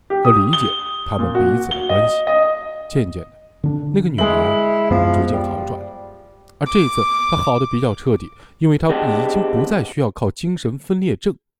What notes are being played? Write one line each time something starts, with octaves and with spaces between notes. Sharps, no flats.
G4
D#6
G7
A#2
F#4
G7
D#5
D#5
D3 D4
G#3 E4 F#7
F#2 F3 B3
G3
D6
C3 G#3 B3 D4 G4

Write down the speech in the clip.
和理解他们彼此的关系。渐渐的，那个女孩逐渐好转了，而这次她好的比较彻底，因为她已经不再需要靠精神分裂症